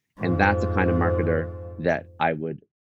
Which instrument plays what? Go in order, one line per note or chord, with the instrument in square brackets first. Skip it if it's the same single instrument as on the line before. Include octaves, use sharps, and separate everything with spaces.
[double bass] F2 G#2